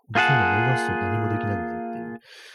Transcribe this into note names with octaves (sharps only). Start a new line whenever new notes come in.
A#3 F4 G#4 F#5 A5